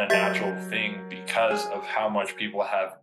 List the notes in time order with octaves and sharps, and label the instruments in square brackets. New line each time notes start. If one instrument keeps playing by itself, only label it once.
[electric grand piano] F#3 A#4 G6 [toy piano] G4 D#5 A5 [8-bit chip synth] E5 A6
[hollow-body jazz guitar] G#4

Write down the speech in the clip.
a natural thing because of how much people have